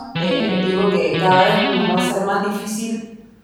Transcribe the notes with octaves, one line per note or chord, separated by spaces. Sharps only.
E3
F#3
C#4
A3
F#3
E3
C#3
F#3
E3
F#3
C#4
B3
A3
B3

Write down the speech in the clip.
eh, digo que cada vez nos va a ser más difícil